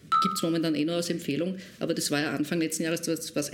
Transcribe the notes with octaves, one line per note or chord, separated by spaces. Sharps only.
D#6 E6